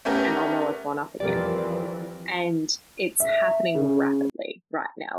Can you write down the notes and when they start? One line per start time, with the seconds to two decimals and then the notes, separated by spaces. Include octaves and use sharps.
0.05 A3 B3 C#4 G4 A#4
1.20 F2 E3 F3 G3 A#4 D5
3.20 E5
3.75 C#3